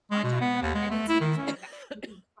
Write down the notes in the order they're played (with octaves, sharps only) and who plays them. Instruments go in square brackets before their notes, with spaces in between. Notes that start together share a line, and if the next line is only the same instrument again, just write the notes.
[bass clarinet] G#3
B2
B3
D#2
G#3
A3
E4
D#3
C#4